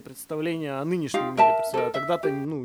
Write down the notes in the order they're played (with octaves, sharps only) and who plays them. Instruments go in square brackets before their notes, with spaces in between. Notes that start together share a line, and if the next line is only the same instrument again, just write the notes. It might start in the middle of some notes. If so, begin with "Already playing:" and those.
[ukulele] D#4 F4 G4 F5
A#4 E5 A5
A4 A#4
E5
G4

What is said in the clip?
представления о нынешнем мире представляю. А Тогда-то ну,